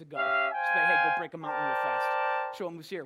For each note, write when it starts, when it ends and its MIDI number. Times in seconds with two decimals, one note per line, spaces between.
0.16 0.47 61
0.16 0.47 67
0.16 0.47 76
0.16 0.47 77
0.53 1.22 72
0.53 1.22 77
0.53 1.22 79
0.53 1.22 80
1.44 2.60 70
1.44 2.60 72
1.44 2.60 74
1.44 2.60 79
1.44 2.60 81